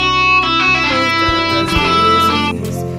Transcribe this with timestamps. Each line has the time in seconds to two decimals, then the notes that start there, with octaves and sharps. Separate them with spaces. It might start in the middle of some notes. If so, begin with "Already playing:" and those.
Already playing: F#4
0.43 E4
0.60 F#4
0.74 E4
0.84 D4
0.90 E4
1.68 E4
1.75 D4
1.84 E4
2.30 D4